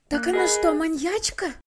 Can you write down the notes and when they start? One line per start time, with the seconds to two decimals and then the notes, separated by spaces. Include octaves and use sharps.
0.13 A#3 F#6
0.33 G#4 A#4 D#5 B5